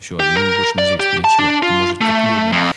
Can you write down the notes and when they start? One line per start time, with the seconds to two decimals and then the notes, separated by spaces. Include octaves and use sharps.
0.20 G4
0.36 A#4
0.78 D5
1.00 G4
1.24 A5
1.39 D4
1.63 F4
2.01 A3
2.52 F2